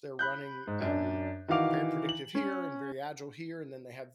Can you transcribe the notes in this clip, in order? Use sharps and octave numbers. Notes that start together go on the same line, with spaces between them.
B5 F#6 G6
G#2
F#2 D4
D#3 E3 F#4 F5 D6 F7
F#7
C#4